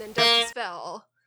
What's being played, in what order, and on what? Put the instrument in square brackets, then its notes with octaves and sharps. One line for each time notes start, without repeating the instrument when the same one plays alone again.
[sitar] A#3